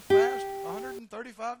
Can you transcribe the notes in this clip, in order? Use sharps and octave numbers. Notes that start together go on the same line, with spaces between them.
G4